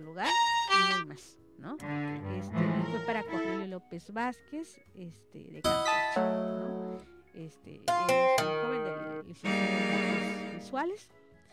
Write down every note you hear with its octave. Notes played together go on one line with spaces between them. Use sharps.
A#5
G4
D3
G2
A2 E3 F3 G#3
A#4
E4 A4
E4 D#5 F#5
A5 D#6 B6
F#3 A3
F4
C4
D#3
G3 A#3 D#4 G#4 D5 F5